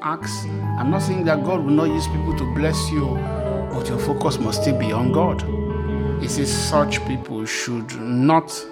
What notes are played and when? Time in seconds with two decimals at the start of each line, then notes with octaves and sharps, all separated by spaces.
0.21 G#2 B5
0.43 D#3 G3
0.63 G#2 G#5
0.84 D#3 G3
1.05 A#2
1.27 G3
1.47 A#2
1.68 G3
1.89 D#2 A#5
2.10 D#3 G3
2.31 D#2 B5
2.52 D#3 G3
2.73 D#2 C#6
2.94 C#3 G3
3.15 D#2 G5
3.26 E5
3.36 C#3 G3 D#5
3.47 C#5
3.57 C#2
3.71 A#4
3.78 B2 G3
3.85 G#4
3.99 C#2
4.20 B2 G3
4.41 G2 G#4
4.56 D#5
4.62 E3 G3
4.69 D#5
4.83 G2 B5
5.03 E3 G3
5.24 D#2 B5
5.46 C#3 G#3
5.67 D#2
5.88 C#3 G#3
6.08 E2
6.30 B2 G#3
6.51 E2 G#5
6.72 B2 G#3
6.93 A#2